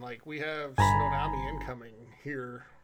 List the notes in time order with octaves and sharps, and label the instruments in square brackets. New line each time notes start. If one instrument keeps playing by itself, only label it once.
[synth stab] G1 [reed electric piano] G#5 A#5 B5